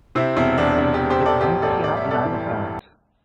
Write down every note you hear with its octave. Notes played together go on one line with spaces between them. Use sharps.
C3 C4 E4
E1 C4 E4
E2 D4
C3 D4
D4 G4
E2
G4 C5
E1
A4 D5
A1 G4 C5
A1 A4 D5
A1 D5
E5
G2
A4 D5
E3
G2